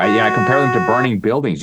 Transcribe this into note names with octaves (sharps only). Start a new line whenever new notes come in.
F#4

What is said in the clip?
I, you know, I compare them to burning buildings.